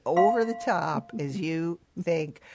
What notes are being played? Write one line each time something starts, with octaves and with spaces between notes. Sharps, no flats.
F5 C6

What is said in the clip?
over the top as you think.